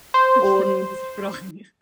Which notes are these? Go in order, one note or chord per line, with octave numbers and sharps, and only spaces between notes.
C5